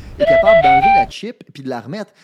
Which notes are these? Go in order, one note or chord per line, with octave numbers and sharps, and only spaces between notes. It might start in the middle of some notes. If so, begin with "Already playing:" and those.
D5
E5
E5
F#5
G5